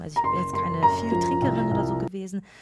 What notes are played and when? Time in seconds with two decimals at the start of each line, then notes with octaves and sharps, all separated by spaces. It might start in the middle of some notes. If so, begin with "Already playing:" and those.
0.16 A#5
0.23 F#1 C6
0.53 F#2 C6
0.83 F#2 A#5
1.12 F3
1.41 C2
1.71 C2